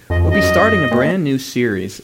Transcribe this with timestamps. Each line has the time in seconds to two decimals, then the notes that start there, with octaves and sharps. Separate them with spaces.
0.10 F2 D#5
0.31 F#2 D#5
0.91 A#2